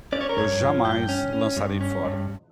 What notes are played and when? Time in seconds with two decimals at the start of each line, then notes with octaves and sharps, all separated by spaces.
0.12 C#4 D5
0.21 C#5
0.29 A#4
0.37 G2 C#5
0.61 F3
0.84 G2 G5
1.09 C#4
1.33 C#4
1.57 G2
1.81 C#4
2.05 G2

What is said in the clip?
eu jamais lançarei fora.